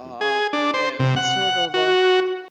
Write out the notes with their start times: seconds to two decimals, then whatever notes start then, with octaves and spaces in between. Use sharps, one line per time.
0.21 G#4
0.53 D4
0.74 C5
0.99 C3
1.16 F#5
1.74 F#4